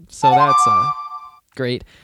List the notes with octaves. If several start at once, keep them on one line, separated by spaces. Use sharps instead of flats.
A5
F#5
C6
D6